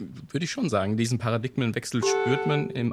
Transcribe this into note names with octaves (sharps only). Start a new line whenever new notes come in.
G4 A4 F#5